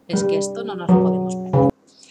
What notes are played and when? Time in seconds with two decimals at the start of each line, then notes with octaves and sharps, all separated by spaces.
0.13 G3
0.89 F#3
1.53 C#3